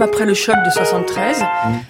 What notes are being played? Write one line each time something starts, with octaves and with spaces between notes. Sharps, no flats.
G#4
F#5 F#6
G#4 A#4 D#5
F#4
D#4 C5 F5
F5 A5 C6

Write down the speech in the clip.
après le choc de 73, mm.